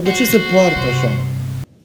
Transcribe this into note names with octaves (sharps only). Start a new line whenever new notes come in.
F#4 C5
G2 C3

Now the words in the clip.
De ce se poartă așa?